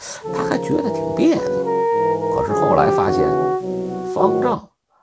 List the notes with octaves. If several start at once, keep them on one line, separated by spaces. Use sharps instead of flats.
D#2 C#3 F3 A4
A#4
G2 E3
C#2 C#3 F#3 B4
A#4
G#2 E3
A#4
F#2 D3 F3 G#4
G4
D#2 C#3 E3 F#4
C2 B2 F#3
F#4
G#2 D#3 F#3 F#4